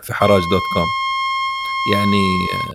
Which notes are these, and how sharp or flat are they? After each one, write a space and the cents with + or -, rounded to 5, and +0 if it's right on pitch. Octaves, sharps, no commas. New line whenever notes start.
C6 +40